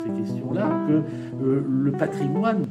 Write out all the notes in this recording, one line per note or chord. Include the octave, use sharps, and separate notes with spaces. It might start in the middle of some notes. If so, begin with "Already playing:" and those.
Already playing: E4
G3
B2
B2
D#4
G3 E4
B2
B2
B2
C#3
G3
C#3 F#4
G4
G3
F#4
G3 A4